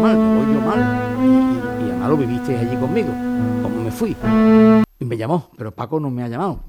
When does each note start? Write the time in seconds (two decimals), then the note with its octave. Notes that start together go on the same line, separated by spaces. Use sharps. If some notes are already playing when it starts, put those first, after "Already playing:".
Already playing: A3
0.73 A2 B3
1.17 C4
1.60 A2 B3
2.48 A2
3.35 A2
4.21 A#2 A3